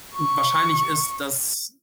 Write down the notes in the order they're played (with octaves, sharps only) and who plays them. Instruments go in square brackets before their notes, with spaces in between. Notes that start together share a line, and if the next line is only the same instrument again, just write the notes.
[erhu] C#6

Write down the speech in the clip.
wahrscheinlich ist, dass